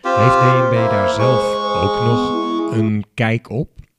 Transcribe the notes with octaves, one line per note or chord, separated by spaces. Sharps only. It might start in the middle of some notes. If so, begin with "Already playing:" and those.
C4 F4 G4 C5
A#3 E4
G#3 C#6
B3
E4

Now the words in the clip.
Heeft DNB daar zelf ook nog een kijk op?